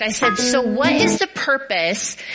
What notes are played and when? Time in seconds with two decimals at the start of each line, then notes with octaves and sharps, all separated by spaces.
0.23 D#6 G#6
0.38 B3
0.84 C4 D4 D#4
0.98 D#2 G#3 B3 E4 A4